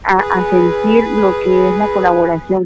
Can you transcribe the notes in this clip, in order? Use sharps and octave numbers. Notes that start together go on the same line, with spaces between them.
G#4 B4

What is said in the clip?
a, sentir lo que es la colaboración